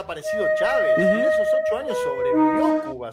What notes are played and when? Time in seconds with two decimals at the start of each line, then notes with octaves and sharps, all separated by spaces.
0.23 D#5
1.86 B4
2.31 D#4